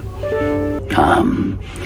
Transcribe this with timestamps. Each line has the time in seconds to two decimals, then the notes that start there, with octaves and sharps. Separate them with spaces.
0.23 D5
0.32 A4
0.41 D4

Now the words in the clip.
Um,